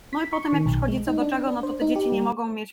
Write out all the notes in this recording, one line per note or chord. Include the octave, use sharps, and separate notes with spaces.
B6
C#6
D#3
B1
G#3
D#4
D4
D4
C5
D#4
G4
G3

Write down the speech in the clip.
No i potem jak przychodzi co do czego, no to te dzieci nie mogą mieć